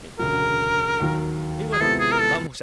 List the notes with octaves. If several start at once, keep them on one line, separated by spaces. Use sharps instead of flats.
E1 D2 C#3 F#3 A#4
D#2 D#3 F#3
G#4
C3 F3 G#3 B3 E4 A4
G#4
A#4
A4